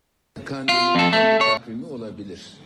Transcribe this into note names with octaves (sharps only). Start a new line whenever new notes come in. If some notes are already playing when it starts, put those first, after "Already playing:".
F4
F2 A4
A3
C#5